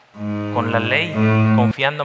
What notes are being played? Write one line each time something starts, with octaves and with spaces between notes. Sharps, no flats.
G#2
A2